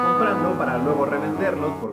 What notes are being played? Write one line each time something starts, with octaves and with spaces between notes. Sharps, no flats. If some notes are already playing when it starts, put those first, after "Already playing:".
Already playing: B3
G#2
E2
E2
G#2
G#2
F#2
F#2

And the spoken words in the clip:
comprando para luego revenderlos por